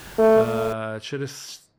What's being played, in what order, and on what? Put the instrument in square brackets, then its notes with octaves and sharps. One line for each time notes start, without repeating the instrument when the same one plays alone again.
[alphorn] A3